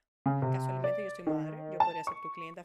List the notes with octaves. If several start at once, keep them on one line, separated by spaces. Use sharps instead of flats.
C#3
C3
D5
D#3
A5
C#6